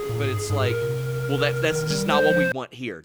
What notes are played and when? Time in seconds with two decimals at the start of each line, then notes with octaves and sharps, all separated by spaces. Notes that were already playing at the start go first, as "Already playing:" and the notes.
Already playing: G#4
0.09 A#2
0.23 G#2
0.37 G2
0.50 G#2
0.64 A#2 A#4
0.82 C3
1.72 D#3
1.90 G3
2.08 G#3 C5
2.26 F3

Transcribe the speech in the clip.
But it's like, well, that that's just not what we want here.